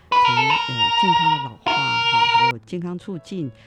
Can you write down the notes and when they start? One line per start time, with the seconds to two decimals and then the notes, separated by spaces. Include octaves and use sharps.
0.12 B4
0.25 A#4
0.37 A4
0.50 A#4
1.68 A#4